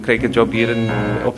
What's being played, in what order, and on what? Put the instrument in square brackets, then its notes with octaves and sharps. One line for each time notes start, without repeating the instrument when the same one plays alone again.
[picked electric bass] C2 C3 C#4
[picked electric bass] A#2 [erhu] C#5
[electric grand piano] B1 [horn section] G#2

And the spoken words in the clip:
kry job hier in op